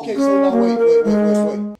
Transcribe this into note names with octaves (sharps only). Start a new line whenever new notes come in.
C#4
A#3
A#4
G#3